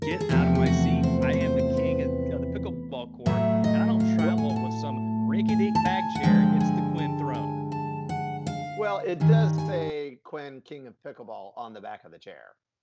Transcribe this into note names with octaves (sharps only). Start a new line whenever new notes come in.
A#4
A4
G#4
E2 C3 F3 A3 G4
G4
F#4
C5
B4
C#5
C5
C5
B4
A2 F#3 A3 E5
D#5
F5
F#5
G#5
G#5
A5
G#5
A5
G#5
F#5
G2 D3 F3 G#3 G5
G#5
A5
G#5
A5
F#5
F5
G2 D#3 G3 G#5
G#5